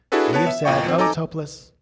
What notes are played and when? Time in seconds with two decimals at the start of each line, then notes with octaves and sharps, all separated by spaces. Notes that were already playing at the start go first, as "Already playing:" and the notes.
0.12 D4 E4 F#4 G#4 A4 B4
0.33 B3 B4 C#5 A5
0.47 E5
0.65 E2 A#2 D#5 G5 C#6
0.86 F3 C4
0.98 D#4 A4 D#5 G#5 A#5 D6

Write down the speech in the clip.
we have said, oh, it's hopeless.